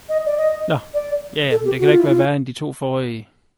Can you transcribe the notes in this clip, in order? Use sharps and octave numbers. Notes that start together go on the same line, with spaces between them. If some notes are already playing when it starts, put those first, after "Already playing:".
D#5
D5
D#5
D5
A4
G4
F#4
F4
E4
F4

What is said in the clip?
Nå, ja, ja, men det kan da ikke være værre end de to forrige